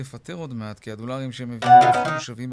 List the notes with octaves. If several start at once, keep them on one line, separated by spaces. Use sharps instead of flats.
B2 D5 F#5
B2 D3 D#4 F4
B3 C#4 D#4
D#3 D#4